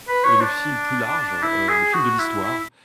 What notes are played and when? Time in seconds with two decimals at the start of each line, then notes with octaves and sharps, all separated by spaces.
0.09 B4
0.24 C#5
0.41 D4
1.43 E4
1.69 G#4
1.94 F#4
2.20 E4
2.44 E4